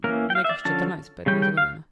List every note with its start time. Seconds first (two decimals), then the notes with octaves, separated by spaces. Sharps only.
0.04 E3 A#3 C#4 A#4
0.30 G5
0.35 F5
0.44 E5
0.49 D5
0.65 D3 F3 C#4 A5
1.26 C#3 G3 C#4 G5
1.42 G5
1.57 F5